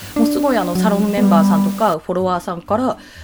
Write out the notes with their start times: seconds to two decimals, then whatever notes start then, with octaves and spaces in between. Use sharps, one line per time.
0.16 D4
0.75 F#3
1.17 G3 B3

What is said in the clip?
もうすごいあのサロンメンバーさんとかフォロワーさんから